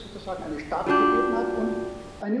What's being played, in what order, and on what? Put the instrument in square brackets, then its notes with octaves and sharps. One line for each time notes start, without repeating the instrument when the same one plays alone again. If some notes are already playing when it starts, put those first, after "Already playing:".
[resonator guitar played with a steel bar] G3 D4 [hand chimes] F4 F#4 G6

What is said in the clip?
sozusagen eine Stadt gegeben hat und eine